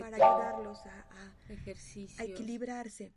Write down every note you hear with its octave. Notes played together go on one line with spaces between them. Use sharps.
C#5 D#5 E5 G5 A5 D6